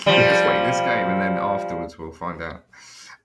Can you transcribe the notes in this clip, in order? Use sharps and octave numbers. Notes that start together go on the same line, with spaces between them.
F3 G3